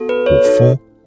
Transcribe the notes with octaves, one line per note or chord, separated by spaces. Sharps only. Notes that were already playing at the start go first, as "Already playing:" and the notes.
Already playing: B3 F#4 A4
B4
C#5
D#4 F#4 A4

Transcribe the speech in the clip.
Au fond